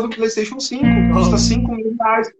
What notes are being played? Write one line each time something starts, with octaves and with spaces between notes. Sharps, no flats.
A#1 F3 A#3